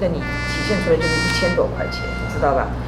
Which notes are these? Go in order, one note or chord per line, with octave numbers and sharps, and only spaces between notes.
D4
A#4
F5